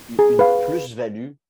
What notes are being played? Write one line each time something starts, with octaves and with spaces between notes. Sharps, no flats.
G#4
B4 F5